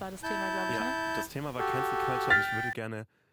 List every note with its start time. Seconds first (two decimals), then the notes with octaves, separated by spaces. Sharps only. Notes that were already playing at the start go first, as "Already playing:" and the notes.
0.23 E4 A5 G6
1.59 F#4 G4 A4
2.30 G5 F6 A6 B6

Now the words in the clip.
war das Thema, glaube ich, ja, ne? das Thema war Cancel Culture und ich würde gerne